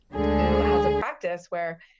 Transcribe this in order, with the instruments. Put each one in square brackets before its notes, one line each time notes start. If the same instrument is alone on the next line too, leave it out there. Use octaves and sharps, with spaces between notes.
[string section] D2 D3 G#3 G#4